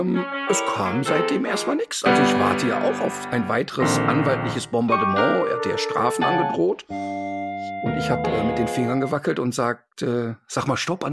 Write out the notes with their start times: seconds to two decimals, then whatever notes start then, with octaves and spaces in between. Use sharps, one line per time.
0.14 C#4
0.32 C#4
0.47 E4 G4 A4 A#4 C#5 D5
0.84 F#3 A#3
1.04 E2 C4 A4
1.45 D#3 F3 G3 G#3
2.05 G1 G3 B3 F#5
3.80 A#1 D3 D#3 C4 C6 A#6
4.88 G4 D#5 C#6
5.16 D4 A#4
5.54 A4
6.21 C#3 F#5 G#5 A5
6.90 G2 D4 F5
7.86 D#2 D#3 A3 B3 A#4
8.24 F3 G#3 G#4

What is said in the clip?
Ähm, es kam seitdem erstmal nichts. Also ich warte ja auch auf ein weiteres anwaltliches Bombardement. Er hatte ja Strafen angedroht. Und ich habe äh, mit den Fingern gewackelt und sagt, äh, sag mal Stopp an